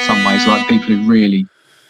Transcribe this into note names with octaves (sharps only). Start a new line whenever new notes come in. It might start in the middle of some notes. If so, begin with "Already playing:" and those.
Already playing: B3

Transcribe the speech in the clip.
some ways, like people who really